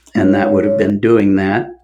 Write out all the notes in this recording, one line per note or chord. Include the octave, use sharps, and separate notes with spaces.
G#2 C#5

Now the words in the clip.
And that would have been doing that.